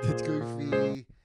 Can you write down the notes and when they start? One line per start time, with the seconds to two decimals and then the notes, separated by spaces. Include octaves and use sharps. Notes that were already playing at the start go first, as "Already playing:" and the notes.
Already playing: G#4 C5
0.09 A#2
0.41 A#2
0.72 G#3 G#4 C5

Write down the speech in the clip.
goofy,